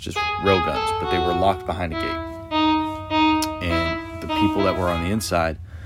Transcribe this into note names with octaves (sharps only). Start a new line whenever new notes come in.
G#4
G#4
A4
F#4
E4
D#4
D#4
E4
D#4
E4
G#4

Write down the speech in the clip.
just real guns, but they were locked behind a gate. And the people that were on the inside,